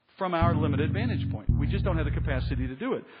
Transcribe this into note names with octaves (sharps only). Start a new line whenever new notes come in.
F#2 A#2 C#3
A#1 D#2 A#2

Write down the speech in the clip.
from our limited vantage point. We just don't have the capacity to do it.